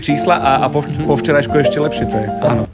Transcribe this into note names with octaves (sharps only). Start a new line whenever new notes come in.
A2 F3 A3 F5
F5
F5
F5
D3 A3 G5
A#2 F3 A3
A#2 G3 F5
D5
A#4
A2 G3 F5
G5
F5
D3 F3 A3 D5